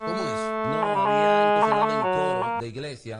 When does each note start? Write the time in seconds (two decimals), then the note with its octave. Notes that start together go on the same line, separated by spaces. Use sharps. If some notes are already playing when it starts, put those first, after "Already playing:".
Already playing: A3
0.84 G#3
0.95 G3
1.06 G#3
1.63 A3
1.73 G#3
1.83 A3
2.03 F#3
2.43 A#3